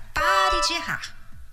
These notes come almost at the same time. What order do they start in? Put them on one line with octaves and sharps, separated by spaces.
D5 B5 E6